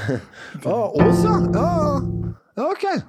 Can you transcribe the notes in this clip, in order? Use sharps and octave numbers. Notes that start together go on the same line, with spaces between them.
D1 A1 A2 F3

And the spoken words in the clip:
Å, Ås, ja! ja! Ja, ok.